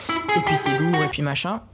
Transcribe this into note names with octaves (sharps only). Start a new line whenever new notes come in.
E4
G#4
G4
G4
F#4